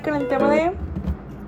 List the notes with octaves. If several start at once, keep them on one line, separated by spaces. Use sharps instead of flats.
B4
C#5
A3 E4 A4 D5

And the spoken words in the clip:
con el tema de